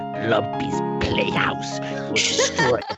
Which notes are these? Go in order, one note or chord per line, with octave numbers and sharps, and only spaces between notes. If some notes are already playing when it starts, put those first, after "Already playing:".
Already playing: C#3 G#3 F5 A#5
C#3 D#5
G#3 F5
C#3 G#5
F3 G#3 A#5
C#3
F3 G#3 A#5
C#3 G#5
G#3 F5
C#3 D#5
G#3 C#5
F2 A#4
D#3 G#3 C#5
F2